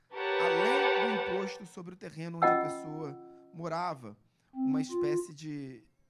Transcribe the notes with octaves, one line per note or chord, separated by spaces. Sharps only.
G4 A#4 B4 C#5 F#5 A5
C#4 F4 D#5 F#5 E6
C4
F4